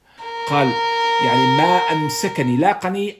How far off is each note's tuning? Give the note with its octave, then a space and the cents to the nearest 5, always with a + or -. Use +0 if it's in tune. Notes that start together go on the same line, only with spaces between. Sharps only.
A#4 -10